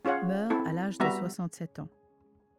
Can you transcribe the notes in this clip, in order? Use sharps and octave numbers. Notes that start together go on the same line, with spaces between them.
C#4 F4 G#4 C#5 F#5
C4 E4 A4
G3 B3 F#4 E5 A#5